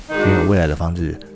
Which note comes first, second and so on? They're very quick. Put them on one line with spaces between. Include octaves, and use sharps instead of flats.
D#4 D#3 G#3 F#4 D4